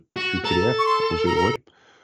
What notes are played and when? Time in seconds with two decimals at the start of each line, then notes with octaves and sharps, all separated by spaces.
0.17 F#4
0.44 A4 A#5
0.78 C#6
0.86 C6
1.27 A#5
1.37 A#5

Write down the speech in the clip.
2023, altså i år,